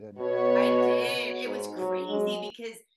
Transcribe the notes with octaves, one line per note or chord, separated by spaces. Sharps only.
B2 B3 F#4 C#5
G#2
F#3
G#3